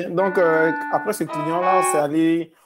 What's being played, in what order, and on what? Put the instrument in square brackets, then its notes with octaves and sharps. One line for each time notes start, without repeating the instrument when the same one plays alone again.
[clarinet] D4
[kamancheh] E4 D#5
[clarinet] F#4 [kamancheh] G5 G#5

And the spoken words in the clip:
Donc, euh, après ce client-là, c'est allé.